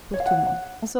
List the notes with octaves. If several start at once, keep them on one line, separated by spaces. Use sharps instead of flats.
C#5
F5
F#5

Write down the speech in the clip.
pour tout le monde. On se